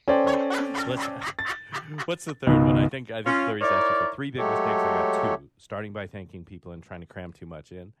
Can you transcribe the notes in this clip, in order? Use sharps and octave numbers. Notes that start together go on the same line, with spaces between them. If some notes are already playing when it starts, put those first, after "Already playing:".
C#4 A4 C5 D5 G5
A6
C#2 G#2 B2 D#3
C#4 F4
D#4 E4 A#4 C#5 D5
F#3 G#3 A3 G4 A4 C#5